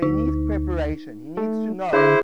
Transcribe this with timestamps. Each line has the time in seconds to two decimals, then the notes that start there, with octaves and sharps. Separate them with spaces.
0.02 D2 D#4
1.37 A3
1.93 D3 E4 G#4 C5 D6